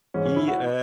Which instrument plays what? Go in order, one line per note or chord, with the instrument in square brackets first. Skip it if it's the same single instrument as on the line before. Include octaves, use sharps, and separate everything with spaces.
[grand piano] G#2 E3 G#3 C#4
C#4
E4
F#4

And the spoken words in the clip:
i